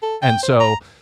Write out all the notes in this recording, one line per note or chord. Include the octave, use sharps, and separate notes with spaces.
A4
G5
C5
A#5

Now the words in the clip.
And so